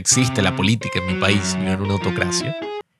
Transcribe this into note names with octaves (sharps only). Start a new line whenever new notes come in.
C3
C5
F#3
F#2
A#4
F3
E4
G#4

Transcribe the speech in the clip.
existe la política en mi país, vivo en una autocracia.